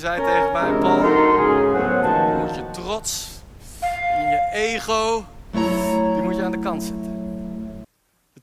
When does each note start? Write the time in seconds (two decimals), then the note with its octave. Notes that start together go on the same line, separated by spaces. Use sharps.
0.17 C#4 A#4
0.59 C3 F3 G#3 D4 E4 A#4
1.02 D#4 F#4 A4 A#4 C6
1.37 G#2 C#3 G#4
1.72 F#2 A2 F#3 B3 C5 F#5
2.03 A#2 D#3 F3 F#4 A5
3.82 F5
5.53 F#3 A3 E4 C#5 A#5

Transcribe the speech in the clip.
zei tegen mij, Paul, je moet je trots en je ego, die moet je aan de kant zetten. Je